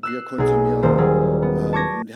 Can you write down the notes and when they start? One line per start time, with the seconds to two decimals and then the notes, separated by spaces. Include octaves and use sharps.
0.03 E6 F#6 C7
0.38 B1 G#4
0.83 D#1 C5
0.98 F#3 G3 G#4
1.42 B3
1.73 A5 C#6 D6 G#6 A#6